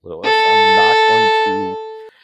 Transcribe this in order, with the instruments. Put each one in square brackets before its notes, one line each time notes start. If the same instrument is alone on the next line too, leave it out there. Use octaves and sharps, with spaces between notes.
[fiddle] A4